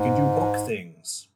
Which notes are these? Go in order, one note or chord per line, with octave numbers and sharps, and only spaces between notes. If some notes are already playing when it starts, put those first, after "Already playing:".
Already playing: G#2